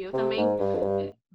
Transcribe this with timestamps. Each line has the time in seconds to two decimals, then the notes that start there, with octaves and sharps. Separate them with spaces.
0.13 C3
0.37 G#2
0.60 G2
0.74 F2
0.82 G2